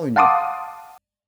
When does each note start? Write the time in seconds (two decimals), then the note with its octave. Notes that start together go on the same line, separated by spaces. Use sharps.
0.16 F5 F#5 A5 C6 D6 D#6